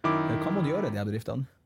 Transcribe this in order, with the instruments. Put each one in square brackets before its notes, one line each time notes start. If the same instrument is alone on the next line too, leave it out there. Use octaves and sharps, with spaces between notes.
[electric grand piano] F#2 D#3 E4 D6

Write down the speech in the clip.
Eh, hva må de gjøre, de her bedriftene,